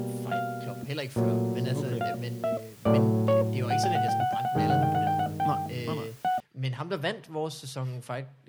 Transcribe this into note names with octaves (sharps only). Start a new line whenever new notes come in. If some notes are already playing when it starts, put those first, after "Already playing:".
Already playing: B2 G3 A#3
F5
A#2 F#3 A3
F5
E5
A2 F#3 A3 D5
C#5
F#5
G5
F#5
G5
F#5
G5
F#5
G2 D#3 G#3 G5
F#5
G5
F#5
G5
F#5
G5
F#5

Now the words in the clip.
Fight Club, heller ikke før. Men, altså, okay. men, øh, men det, det var ikke sådan, at jeg sådan brændte nallerne på den måde. Nej, nej, nej. Men ham, der vandt vores sæson Fight